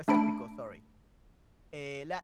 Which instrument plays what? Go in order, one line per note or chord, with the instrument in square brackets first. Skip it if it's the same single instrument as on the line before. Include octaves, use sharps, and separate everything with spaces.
[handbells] A3 D4 B5 D7